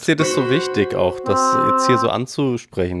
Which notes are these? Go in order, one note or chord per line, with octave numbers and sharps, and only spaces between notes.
F#4 C5 B5
C4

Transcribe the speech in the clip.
ist dir das so wichtig, auch das jetzt hier so anzusprechen?